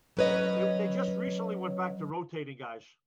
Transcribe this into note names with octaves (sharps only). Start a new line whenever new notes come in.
F#3 C#4 B4 C#5 D#5